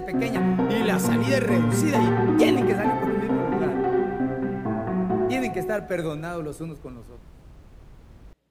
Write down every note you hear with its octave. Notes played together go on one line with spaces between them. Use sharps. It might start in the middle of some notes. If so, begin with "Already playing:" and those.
Already playing: F#4
C3
F#3
C3 A#4
F#3
A#2 A#4
G3
A#2 A#4
G3
A#2 A4
G4
G3 F#4
D#4
A#2 F#4
F#4
G3 G4
C3 A4
G3
C3 A#4
G3 F#4
C3 G4
F#4
G3 G4
C3
G3
A2
F#3
A2 F#4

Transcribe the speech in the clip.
pequeña y la salida es reducida y tienen que salir por el mismo lugar, tienen que estar perdonados los unos con los otros.